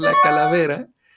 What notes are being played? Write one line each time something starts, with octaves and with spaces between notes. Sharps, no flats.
D5
C#6
F#5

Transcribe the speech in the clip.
la calavera,